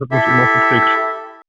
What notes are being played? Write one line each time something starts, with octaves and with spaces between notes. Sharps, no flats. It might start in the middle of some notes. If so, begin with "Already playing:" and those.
E4 G4 A4 E5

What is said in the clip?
hat uns eben auch geprägt.